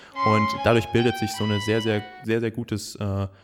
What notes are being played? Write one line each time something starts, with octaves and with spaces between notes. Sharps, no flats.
C#4 C6
G#5
G5
B5
F#4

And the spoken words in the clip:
Und dadurch bildet sich so eine sehr, sehr, sehr, sehr gutes, äh,